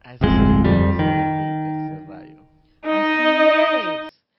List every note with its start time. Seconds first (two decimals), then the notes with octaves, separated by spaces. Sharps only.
0.21 D1 G1 F2 G#3
0.65 F2 G3
0.99 D#3
2.86 D#4 D#5